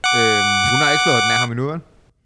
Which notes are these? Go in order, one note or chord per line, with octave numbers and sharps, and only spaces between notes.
F#5 D6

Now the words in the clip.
Øhm, hun har ikke slået den af ham endnu, vel?